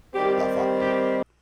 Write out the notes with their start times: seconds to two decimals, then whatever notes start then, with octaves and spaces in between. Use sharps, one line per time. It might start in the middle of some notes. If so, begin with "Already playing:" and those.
0.14 D#3 G3 C4 G4
0.80 G4